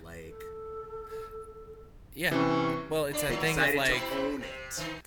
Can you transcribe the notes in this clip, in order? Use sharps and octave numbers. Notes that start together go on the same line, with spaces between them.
A4
C3 E3 C#4
A2 D4 D5
D#3 F#3 G#3
C#4
B2 C4 E4
C3
D#3 D#4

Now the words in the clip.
like Yeah. Well, it's that thing of like to own it.